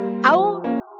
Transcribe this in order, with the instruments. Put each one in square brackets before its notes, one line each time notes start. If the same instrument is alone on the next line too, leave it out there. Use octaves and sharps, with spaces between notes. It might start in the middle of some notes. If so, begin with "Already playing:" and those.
Already playing: [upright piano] G3 A#3
F3
A#3 C#4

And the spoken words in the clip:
aún,